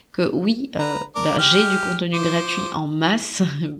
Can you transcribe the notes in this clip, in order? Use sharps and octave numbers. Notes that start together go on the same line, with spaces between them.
B4 A#5
D4 A#4 D6
G#3 G4 F6
F3 C5 D6